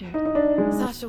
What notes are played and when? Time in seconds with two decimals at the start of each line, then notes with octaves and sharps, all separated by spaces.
0.14 D#4
0.25 D#4
0.35 D4
0.58 G#3